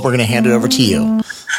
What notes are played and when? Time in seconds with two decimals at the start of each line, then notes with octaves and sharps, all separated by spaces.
0.28 A#3
0.34 A3
0.61 C4
0.88 A3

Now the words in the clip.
We're gonna hand it over to you.